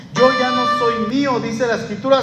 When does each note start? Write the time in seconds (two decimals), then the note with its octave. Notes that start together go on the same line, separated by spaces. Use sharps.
0.16 D5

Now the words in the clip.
Yo ya no soy mío, dice la escritura.